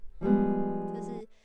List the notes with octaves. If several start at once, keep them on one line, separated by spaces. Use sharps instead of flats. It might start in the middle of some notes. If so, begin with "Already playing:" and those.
F3 G3 G#3 B3